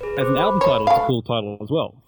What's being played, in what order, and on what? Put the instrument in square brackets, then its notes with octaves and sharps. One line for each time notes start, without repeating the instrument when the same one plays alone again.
[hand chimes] G#4 B4
C5 D6
B5
[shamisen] C#5
A3 F5